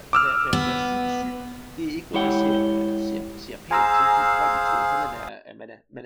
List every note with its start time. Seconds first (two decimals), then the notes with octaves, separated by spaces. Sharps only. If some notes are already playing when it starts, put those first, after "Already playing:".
0.13 D6 E6 F6
0.53 B3
2.14 G#3 E4 G4 C#5 F#5 G5
3.71 G#4 C5 F5 G#5 A#5 E6